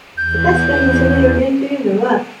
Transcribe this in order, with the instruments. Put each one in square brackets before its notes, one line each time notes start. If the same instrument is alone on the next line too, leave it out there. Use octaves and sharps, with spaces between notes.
[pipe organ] E2 [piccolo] G6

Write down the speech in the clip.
確かにその予言というのは